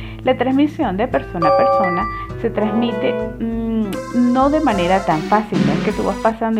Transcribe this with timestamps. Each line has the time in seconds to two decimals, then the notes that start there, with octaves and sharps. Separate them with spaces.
1.42 C#5 G5 D6
1.84 B6
2.56 A2 G#3 A3 B3
2.86 A3 B4
3.94 C5
4.68 C5 E5 F5 A5
5.10 G3 F#4 C#7
5.53 D3 F3 F#3 G#3 B3 C4
5.86 B3 B5